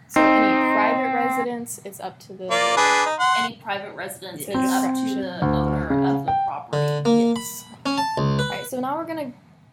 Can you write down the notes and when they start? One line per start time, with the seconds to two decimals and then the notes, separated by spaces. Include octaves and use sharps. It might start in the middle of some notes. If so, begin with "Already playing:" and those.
0.16 C4 D#4
2.50 A#3 F4 D5
2.77 D4 G#4 B4
3.06 D#4
3.20 F#5 C6
4.54 C4
5.42 D2
5.90 C#3
6.28 G5
6.73 D3
7.05 A#3
7.36 B5
7.86 C#4
7.98 A5
8.18 C#2
8.39 B4